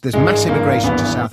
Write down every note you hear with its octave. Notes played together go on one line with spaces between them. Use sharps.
G#1 G2 E3 G#3
G#1 G2 E3 A#3
G#1 G2 E3 B3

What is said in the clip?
there's mass immigration to South